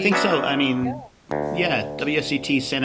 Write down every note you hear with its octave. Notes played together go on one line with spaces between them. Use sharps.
F#3 B3 C#4 D4 F#4 E5
D2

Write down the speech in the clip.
think so. I mean, yeah, WSET sent